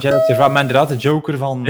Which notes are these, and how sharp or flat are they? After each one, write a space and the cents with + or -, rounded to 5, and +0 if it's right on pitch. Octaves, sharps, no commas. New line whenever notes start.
E5 -40